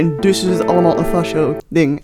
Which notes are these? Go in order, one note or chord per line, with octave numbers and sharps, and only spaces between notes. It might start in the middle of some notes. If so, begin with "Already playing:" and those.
Already playing: A4
A2
F#3 A3
A4
A2 G4
A3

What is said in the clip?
en dus is het allemaal een fascio-ding.